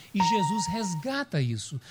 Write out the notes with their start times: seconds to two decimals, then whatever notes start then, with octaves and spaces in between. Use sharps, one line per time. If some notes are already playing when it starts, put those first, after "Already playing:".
0.20 A#5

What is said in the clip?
E Jesus resgata isso.